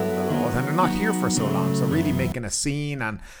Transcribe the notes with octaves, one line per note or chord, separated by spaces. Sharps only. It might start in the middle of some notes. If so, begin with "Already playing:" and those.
Already playing: F#3 B3 E4 A4
D#3 F#3 B3
F#3 B3 D#4 F#4
C#3 F#3 A3
F#2 E3 B3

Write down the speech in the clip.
and the laws and they're not here for so long. So, really making a scene and